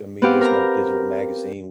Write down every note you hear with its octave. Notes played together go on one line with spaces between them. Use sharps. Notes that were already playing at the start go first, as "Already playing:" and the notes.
B3 C4 G4 F5
A#4 A#5